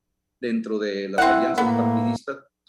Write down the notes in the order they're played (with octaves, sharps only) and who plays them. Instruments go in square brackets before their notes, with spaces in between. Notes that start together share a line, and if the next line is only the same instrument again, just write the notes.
[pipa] C4 F#5 [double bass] E4
[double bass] A2 A#3 [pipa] B3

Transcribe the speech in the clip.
dentro de las alianzas partidistas